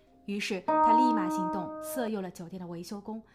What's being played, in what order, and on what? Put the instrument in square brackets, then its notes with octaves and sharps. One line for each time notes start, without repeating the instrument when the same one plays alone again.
[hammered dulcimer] D#4